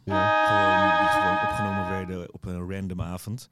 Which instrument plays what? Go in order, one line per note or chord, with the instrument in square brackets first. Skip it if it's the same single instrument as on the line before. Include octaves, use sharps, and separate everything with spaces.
[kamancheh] D#4 G#5